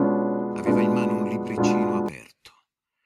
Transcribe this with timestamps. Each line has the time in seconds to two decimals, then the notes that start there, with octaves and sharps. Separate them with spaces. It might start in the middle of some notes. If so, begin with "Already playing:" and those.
Already playing: B2 G#3 B3 C#4 D4 F4
0.65 B2 G#3 B3 D4 F4
1.58 B2 G#3 B3 D4 F4